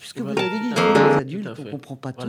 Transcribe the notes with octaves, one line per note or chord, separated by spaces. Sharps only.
A#4 A5
F2 A#3
D3 G#3